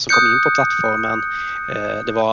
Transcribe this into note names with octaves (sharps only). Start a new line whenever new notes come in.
D#6 F#6 G6 C#7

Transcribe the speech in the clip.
som kom in på plattformen, eh, det var